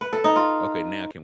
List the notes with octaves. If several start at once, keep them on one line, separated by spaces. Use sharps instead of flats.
B4
A4
D#4
F4